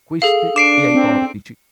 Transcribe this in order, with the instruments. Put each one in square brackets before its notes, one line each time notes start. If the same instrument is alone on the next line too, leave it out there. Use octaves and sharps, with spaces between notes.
[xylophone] G#4 A4 F5
[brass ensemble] D4 [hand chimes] D6 C7 D7 [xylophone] E7
[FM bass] C4